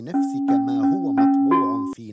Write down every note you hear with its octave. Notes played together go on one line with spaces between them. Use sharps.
C#4
C#4
C#4
C#4
F#4